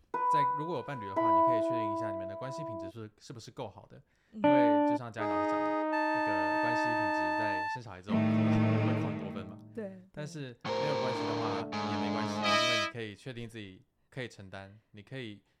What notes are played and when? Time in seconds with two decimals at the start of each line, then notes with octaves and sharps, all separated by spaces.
0.14 B4
1.16 E4 B5
4.44 D4
5.20 D#4 G#4
5.92 A5
8.09 A2 D#3 G3 A3
10.66 F2 A2 G4 A#4 C5
11.14 D3 A3 D4
11.73 G#2
12.42 E4 D#5